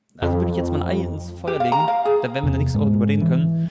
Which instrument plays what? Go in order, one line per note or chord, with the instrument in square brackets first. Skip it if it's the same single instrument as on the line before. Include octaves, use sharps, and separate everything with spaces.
[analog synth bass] F2
[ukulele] G4
F5
A#5
F5
G#4
[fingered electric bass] E2 C3
G#2 G#3
E3